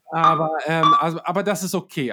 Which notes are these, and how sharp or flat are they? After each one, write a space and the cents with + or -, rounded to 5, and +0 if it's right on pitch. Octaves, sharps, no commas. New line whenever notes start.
D6 +45
D6 -25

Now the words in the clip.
Aber ähm, also, aber das ist okay.